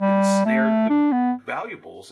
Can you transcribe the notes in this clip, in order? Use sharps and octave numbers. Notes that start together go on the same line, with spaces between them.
G3
A3
D4
B3